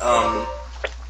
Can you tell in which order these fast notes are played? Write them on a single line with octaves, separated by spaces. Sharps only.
C5 A#5 D5 D6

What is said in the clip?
Um,